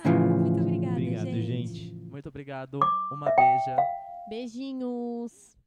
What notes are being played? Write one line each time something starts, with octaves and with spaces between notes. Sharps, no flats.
A2 C#3 E3 F3
D6
E5
G5
F5